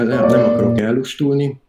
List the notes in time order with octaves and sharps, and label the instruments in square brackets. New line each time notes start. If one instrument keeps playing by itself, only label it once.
[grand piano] C#5
A#3 D5
A#2